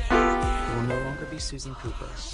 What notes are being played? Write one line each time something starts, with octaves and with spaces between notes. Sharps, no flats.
B3 F4 G4 A4
C5